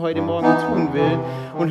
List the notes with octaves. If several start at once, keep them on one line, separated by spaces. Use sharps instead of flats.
G2
E3 B3 D#4
E2
C3 E3
C3
D#3